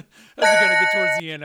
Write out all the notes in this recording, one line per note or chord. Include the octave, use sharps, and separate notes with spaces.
D#5 A5 F#6 A#6 C#7